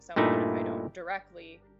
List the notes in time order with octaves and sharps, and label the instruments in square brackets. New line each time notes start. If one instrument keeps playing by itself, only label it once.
[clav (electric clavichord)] G2 A#2 A3 D#4 E4